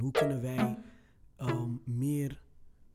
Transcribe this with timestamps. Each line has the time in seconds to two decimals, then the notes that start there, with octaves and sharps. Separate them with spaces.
0.15 G4 A4 A#4 C#5 D#5 E5
0.58 G#3 A3 B3
1.48 C#3 E4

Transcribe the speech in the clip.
Hoe kunnen wij ehm, meer